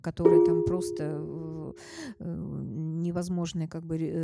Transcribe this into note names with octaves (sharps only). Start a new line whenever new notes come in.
F4 G#4